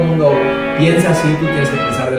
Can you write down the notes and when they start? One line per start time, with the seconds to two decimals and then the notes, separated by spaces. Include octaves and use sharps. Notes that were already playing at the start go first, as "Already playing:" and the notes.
Already playing: G3 B3
0.29 E3 A#3 C#4 G4
0.86 D#3 G#3 B3 G#4
1.15 B4
1.44 G3 A#3 C#4 C#5
1.73 E5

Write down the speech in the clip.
el mundo piense así, tú tienes que pensar de